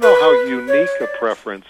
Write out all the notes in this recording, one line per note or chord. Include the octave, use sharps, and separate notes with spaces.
B4
C#5
D5